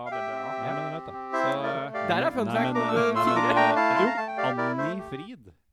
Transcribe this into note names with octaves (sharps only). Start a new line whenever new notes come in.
F5
G4 E5 G5
C4
G4
C4
G4
C4
E4 C5 E5
A3
A#4 D5
A3
G4 D5 F5
E4
A3
D4 E5 G5
A3 A#5 D6
E6
A3 D6 F6
F4 C6 E6
E6
D4 A#5 D6
A3 G5 A#5
E4 F5 A5
A3 C6
A#5
A3 A5
G5
G4 D5 F5
E4 A#4 D5
A3 C5 E5
G4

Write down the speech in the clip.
A, B, B, A. Nei, men vet da. Så uh, Der er fun fact nummer fire. nei, men, Jo, Annie Frid.